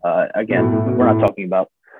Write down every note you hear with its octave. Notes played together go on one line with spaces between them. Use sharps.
B2
A2
A2
B2
A2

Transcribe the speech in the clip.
Uh, again, we're not talking about